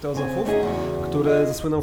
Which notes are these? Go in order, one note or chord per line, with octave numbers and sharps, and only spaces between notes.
C#3 C4 G#5
A3 A#3 C#4 D#4 F#4 G#4
E2 C#3 F#4
F4 G#4 D#5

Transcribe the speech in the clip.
teozofów, który zasłynął